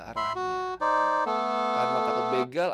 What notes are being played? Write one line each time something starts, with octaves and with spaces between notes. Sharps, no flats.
E5 B5 C6
F#4
D#4 C5 D5
A3 B3 A4